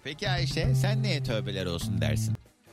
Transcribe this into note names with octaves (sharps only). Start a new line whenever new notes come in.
C3
C3
C#3
C3
A2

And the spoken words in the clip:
Peki Ayşe sen neye tövbeler olsun dersin?